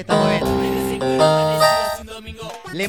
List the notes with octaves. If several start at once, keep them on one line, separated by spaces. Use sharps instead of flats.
D#3 E3 G#3
C2
C3
D#3 D#4 F5
D#5 E5 G5 A5 A#5